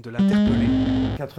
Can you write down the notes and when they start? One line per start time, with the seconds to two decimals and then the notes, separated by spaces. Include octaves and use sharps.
0.19 G3
0.33 G#3
0.46 A#1 G#2 A#3
0.67 C4
0.86 C4